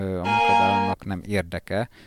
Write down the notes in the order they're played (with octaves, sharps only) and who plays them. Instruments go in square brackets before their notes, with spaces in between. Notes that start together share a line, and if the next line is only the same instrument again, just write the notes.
[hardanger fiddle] A#3 G#5 [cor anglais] A#4